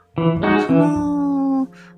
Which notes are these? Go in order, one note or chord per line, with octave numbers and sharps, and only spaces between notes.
E3
G#3 D#4 F#4
E3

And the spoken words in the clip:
その、